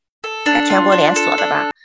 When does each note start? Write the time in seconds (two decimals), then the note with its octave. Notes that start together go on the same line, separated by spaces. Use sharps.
0.24 A4
0.46 D4
0.70 F4
0.92 D4
1.16 A4
1.38 D4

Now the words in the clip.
全国连锁的吧，